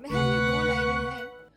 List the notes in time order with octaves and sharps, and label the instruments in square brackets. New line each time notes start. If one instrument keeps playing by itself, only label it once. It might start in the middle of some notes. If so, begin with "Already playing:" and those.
[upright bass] D2 C3 [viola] B4 F#5 [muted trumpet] C#6